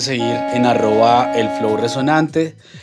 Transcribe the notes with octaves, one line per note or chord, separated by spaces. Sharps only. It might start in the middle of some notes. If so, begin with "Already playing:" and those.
C#4 D#5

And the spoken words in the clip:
seguir en arroba el Flow Resonante